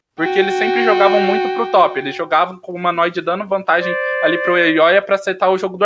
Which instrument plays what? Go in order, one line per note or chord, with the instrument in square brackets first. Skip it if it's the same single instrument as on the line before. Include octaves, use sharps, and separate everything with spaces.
[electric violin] F#4 G5
[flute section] C5 D5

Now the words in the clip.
Porque eles sempre jogavam muito pro top. Eles jogavam com o Humanoid dando vantagem ali pro Yoya pra acertar o jogo do